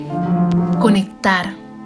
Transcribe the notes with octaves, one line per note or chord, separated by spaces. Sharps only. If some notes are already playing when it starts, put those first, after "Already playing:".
Already playing: D3
F3 F4
F#3
F#3
F#3
D4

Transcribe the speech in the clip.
conectar